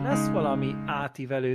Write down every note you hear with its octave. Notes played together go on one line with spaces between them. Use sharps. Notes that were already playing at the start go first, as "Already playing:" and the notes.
Already playing: C#3
G#3 D#4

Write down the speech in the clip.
lesz valami átívelő